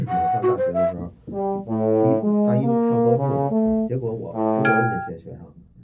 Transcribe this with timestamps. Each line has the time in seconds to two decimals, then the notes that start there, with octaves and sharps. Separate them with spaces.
0.08 F#5
0.42 F#4
0.57 C5
0.73 E5
1.33 G3
1.68 A2
2.23 G#3
2.63 A#3
3.18 C#3
3.51 A3
4.34 A2
4.65 G5 F6 G#6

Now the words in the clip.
我上大学的时候，第一大一上高数嘛，结果我周围的那些学生